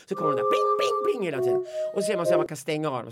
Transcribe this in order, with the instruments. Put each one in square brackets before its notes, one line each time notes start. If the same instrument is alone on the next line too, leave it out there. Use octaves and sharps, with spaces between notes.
[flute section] G#4 C5 D6
F#4 E5
D#5
F4 G4 C5 D#5